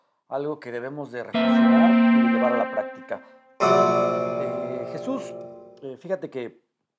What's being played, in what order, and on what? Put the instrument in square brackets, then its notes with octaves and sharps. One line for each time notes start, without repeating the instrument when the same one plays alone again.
[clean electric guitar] A#3 B4 E5 [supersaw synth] C4
[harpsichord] A#1 C3 F#3 G3 F#5